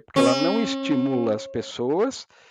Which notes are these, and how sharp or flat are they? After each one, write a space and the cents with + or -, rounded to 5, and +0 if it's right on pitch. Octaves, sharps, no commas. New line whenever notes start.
C#4 -40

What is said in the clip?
Porque ela não estimula as pessoas,